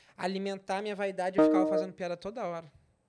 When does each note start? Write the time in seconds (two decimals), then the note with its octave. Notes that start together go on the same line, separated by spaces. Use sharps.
1.38 D#4 A#4 D#5